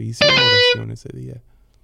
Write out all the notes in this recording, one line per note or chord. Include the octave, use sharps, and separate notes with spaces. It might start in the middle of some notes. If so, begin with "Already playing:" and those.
D5
C5
B4